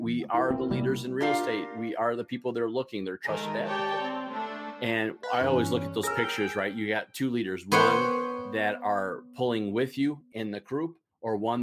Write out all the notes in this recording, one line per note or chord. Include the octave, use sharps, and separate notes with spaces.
E4 F4 A#4
C4
C3 G3 A#3
D4 F4 G4 A#4 F5
D#3 G#3 A3 G#4 A#4
G4 C#5 D5 G5 A5
C4
A3 D4 A4
B4
G2 E3 C#4
G#4 A#4 E6
G5
B3 C5 C#5 F#5 G5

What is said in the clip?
We mm-hmm. are the leaders in real estate. We are the people that are looking, they're trusted advocates. And I always look at those pictures, right? You got two leaders, one that are pulling with you in the group or one